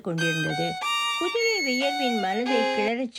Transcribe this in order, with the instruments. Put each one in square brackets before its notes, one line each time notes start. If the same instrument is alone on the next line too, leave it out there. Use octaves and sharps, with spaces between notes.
[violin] D#6 G6
F#5
A#5 D6
C#7
F#5
C4 G#4